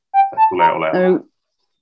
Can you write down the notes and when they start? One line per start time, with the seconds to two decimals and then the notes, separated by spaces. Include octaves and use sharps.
0.13 G5
0.37 A5
0.59 A#5